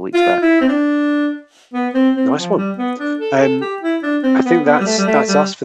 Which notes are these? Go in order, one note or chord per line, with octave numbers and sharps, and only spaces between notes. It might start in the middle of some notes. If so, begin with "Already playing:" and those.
F4
E4
C4
D4
B3
C4
C4
F3
G3
B3
D4
A4
A4
G4
E4
D4
C4
B3
B3
G3
A3
G3
A3
G3